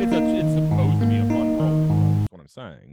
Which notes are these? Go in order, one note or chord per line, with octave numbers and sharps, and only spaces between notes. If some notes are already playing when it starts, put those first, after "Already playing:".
Already playing: A#3
D#4
D#3
G#2
A#3
D#4
D#3
G#2